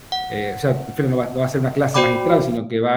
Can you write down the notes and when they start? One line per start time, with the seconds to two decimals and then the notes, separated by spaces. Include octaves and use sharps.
0.12 F#5
1.94 F#4 C5 D5 G5 B5 D6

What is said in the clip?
Eh, o sea, no va, no va, a ser una clase magistral, sino que va